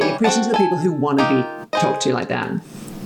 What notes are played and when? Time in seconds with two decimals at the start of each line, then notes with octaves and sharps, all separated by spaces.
0.01 E3 G3 C#5
0.24 C4 F#4 C#5 F#5 A5
0.54 A4 G#5
1.19 D#4 F4 G4 A#4
1.73 G#4 C5 D#5